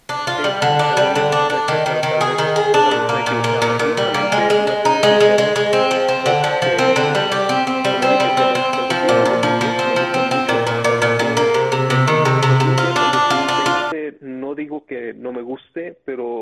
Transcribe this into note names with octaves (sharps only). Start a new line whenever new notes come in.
D4
F4
G3
D3
D4
G3
D3
D4
D4
D#3
D#3
D#3
G#4
D#3
G#4
D4
A#2
A#3
A#2
A#3
A#2
A#2
G3
A#3
G#3
G#3
G#3
D#4
G#3
G#3
G#3
G#3
C4
F3
C4
D3
F3
F3
C4
D3
G3
G4
C4
C4
G3
C4
G3
C4
C4
C4
F3
A#2
A#2
F3
F3
C4
F3
C4
C4
A#2
A#2
A#2
A#2
A#2
A#3
C3
C3
C3
D#3
C3
C3
C3
F4
D4
D4
F4
D4
F4